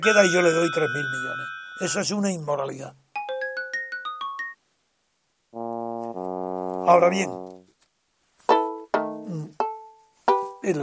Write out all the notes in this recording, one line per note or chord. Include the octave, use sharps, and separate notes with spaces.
E6 F#6 G6 D#7
G#5
C5
G#6
F#6
A#6
F#6
D#6
C#6
A#6
A#2
F#2
E4 A4 B4
D#3 A3
A4
G4 B4